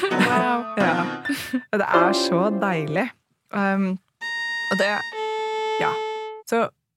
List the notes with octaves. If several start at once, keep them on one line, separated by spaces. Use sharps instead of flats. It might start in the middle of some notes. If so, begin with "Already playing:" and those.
B2 D3 F#3 B3 D#4
A3 D#6
B2 D#3 C4 F4
A6
C#4 E4 F4 G4 C5 D5
A#5
A4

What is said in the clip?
Wow. Ja. Og det er så deilig. Um, og det Ja. Så